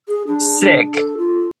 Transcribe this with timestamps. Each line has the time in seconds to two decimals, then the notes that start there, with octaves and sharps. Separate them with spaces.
0.09 G#4
0.27 D4
0.95 A4
1.18 F4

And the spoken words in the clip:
sick,